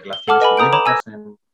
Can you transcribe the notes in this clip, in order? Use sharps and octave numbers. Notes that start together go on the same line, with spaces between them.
G7
A4 F#5 A5 D6 F6
B4 D#5 G#5 B5
A#5 D#6 G6 D7
C#5 A#5 B5 D6 E7
G#5 E6 G#6 A#6